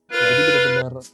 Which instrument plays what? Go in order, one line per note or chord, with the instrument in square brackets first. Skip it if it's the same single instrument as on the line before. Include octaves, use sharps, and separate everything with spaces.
[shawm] F4 [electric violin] B4